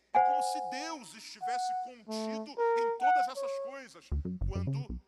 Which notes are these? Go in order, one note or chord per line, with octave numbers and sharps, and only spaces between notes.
C5 F#5 G#5
F#5
A3
A#4
F#5
C#5
D2
F#2
G1
F#2
C#3
B1